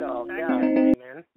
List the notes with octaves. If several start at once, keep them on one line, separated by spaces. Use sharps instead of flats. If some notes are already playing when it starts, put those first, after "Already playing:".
Already playing: C#4 F4
C4 D#4
C4 D#4
C4 D#4